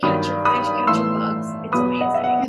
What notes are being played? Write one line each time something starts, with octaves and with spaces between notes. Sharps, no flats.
G2 D#3 F#3 B5 D#6
B5 D#6
A2 E3 A3 C6 E6
E2 B2 F#3 B3 B5 D#6
D#5 F#5
E5
F#5